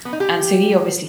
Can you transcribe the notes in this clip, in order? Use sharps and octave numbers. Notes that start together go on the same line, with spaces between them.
B3
D#4
G4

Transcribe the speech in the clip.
And so he obviously